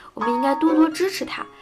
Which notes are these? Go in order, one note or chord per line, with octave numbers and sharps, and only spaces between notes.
A#5 C#6 D#6 G#6
F#4 G4 C5 C#5